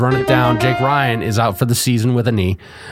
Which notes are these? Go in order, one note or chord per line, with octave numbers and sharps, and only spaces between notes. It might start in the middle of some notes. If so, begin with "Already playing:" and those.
G4
D#4
D#4
F4